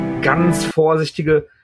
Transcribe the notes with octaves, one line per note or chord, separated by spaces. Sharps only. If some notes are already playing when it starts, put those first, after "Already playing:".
Already playing: C3 E3 G3 B3
D3 E3 G3 B3 E4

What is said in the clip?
ganz vorsichtige,